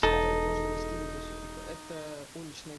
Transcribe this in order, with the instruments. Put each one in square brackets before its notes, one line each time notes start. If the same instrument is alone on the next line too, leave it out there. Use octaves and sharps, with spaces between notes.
[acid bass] E1 [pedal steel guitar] D#4 [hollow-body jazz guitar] A4